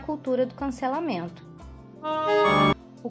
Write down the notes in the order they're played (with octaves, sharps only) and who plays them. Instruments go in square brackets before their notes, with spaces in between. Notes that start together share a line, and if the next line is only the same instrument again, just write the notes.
[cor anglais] D#4
[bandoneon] G#4
[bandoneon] D2 G3 C#6 [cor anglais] D5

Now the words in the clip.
cultura do cancelamento. O